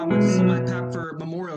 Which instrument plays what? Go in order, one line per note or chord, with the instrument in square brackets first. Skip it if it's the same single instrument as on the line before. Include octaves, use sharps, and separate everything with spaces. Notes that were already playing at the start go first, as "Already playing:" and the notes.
Already playing: [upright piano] E4
[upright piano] B2 [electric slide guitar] G#3
[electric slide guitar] F#3
[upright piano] B2